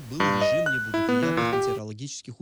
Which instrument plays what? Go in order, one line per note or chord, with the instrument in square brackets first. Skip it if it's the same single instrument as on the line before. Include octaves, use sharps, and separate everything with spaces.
[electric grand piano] G2
D#5
F#6
E4
B3
E3
A#2
G4